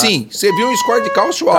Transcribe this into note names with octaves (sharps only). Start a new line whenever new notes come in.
B5
C#5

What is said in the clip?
sim. Você viu um score de cálcio tá.